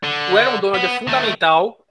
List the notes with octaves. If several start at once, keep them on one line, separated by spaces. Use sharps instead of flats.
D3
B3
D#3 A3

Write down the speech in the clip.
O Aaron Donald é fundamental.